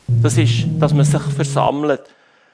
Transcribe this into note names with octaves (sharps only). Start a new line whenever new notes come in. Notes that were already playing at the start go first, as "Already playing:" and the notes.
A#2
A#2
D#3
D3
C#3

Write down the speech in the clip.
Das ist, dass man sich versammelt.